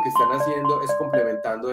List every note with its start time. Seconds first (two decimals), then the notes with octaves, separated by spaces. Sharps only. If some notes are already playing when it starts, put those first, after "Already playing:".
Already playing: A5
0.16 C6
0.40 D5
0.65 C6
0.89 D5
1.13 D5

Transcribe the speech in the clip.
que están haciendo es complementando